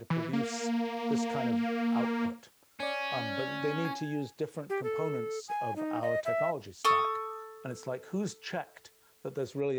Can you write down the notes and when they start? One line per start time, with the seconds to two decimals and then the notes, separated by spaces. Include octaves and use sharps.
0.10 E3
0.33 A#3
2.80 C#4 C#5 D5
3.85 G#5
4.70 G4
4.83 A4
5.48 G#5
5.76 D#4
6.02 D#5
6.25 E5
6.85 A4 C#6 D#6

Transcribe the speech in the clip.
to produce this kind of output. Um, but they need to use different components of our technology stack. And it's like, who's checked that there's really